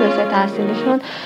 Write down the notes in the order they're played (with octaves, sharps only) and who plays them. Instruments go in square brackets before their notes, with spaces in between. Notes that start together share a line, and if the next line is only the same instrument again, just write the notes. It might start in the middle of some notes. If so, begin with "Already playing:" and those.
Already playing: [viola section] G#3 C#4 F4
D#3 F#3 A#3 D#4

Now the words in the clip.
رسه تحصیلیشون